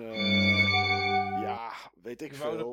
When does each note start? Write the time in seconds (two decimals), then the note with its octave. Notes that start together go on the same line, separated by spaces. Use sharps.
0.15 G2 D6 C#7
0.72 G4 F#5